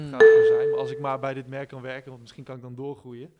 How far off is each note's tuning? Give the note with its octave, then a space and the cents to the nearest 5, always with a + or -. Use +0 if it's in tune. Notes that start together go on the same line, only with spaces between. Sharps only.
A4 +5